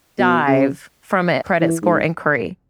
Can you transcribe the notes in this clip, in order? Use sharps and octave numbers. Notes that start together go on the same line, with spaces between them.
B2
C#3
E3
G#2